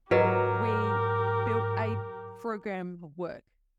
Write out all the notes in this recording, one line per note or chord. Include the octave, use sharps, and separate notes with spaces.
G#2 F#3 F4 G4 A#4 B4 D#5